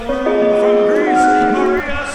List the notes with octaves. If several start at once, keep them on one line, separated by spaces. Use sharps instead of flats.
C4 C#5
F4 G#4 D#5
A#3 D#5
F4 G#4
C4
D#4 F#4
C4 F#5
F6
D#4 G#4 F#6
A#3
C#4 F#4